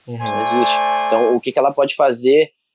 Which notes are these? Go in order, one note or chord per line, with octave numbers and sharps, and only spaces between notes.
A3 C5 D5 G#5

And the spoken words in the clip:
Uhum. Isso não existe. Então, o que, que ela pode fazer,